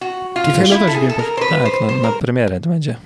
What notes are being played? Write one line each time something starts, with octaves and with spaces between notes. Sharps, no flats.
F#4
F4
E4
A4
G#4
A4
A#4
C5
B4
C5
C5
A#4